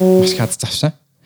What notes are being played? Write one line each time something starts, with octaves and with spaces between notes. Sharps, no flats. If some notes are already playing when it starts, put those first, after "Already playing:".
Already playing: F#3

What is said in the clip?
маш хаз завшаа.